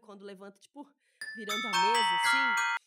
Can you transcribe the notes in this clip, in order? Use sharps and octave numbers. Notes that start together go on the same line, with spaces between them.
A6
D#6 E6 A6 C#7
A#5 C#6 G6 D#7 E7
D#6 G#6 B6 F#7
D6 F6 F#6 G#6 B6 C7
D6 G6 D#7